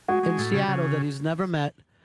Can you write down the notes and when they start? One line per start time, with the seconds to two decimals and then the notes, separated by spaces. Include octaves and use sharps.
0.08 G#3 F#4
0.23 G#3
0.38 A2
0.53 C#3
0.68 C#3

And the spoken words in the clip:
in Seattle that he's never met